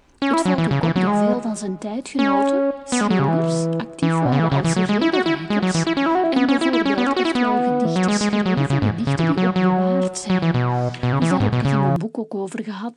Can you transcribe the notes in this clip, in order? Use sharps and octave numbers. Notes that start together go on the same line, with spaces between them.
C#4
E4
F#3
E3
C#3
E3
F#3
G#3
C#4
B3
G#3
F#3
C#3
E3
E3
B2
C#3
E3
C#3
E3
F#3
G#3
E4
F#4
E4
G#3
F#3
E3
E4
C#4
E4
F#4
E4
B3
C#4
E4
E4
C#4
B3
C#4
F#4
E4
B3
E3
F#3
G#3
G#3
G#3
F#3
C#3
C#3
G#2
C#3
E3
F#3
F#3
F#3
E3
B2
B2
C#3
E3
F#3
G#2
B2
C#3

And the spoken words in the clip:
Het valt ook op dat veel van zijn tijdgenoten, schilders, actief waren als rederijkers en bijvoorbeeld echt wel gedichten schreven, gedichten die ook bewaard zijn. Dus daar heb ik het in mijn boek ook over gehad.